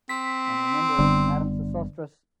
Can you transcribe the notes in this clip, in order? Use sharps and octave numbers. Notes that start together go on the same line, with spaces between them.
C4 B6
F#1 D3 G3 B3